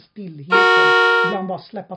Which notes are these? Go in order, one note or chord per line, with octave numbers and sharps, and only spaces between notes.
F#4 A#4